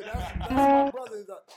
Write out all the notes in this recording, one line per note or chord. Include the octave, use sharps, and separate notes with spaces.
D4
D4
C4
C#4